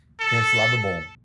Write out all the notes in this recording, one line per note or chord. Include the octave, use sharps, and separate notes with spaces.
A4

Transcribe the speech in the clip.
tem esse lado bom.